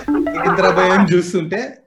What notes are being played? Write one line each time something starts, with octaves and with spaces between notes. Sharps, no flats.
D4
E5
G4
A#4
A5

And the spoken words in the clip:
ఇంద్రాభయం చూస్తుంటే